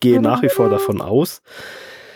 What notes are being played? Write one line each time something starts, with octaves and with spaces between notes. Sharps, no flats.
C4
D4
B3
C#5
G4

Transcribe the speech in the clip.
gehe nach wie vor davon aus,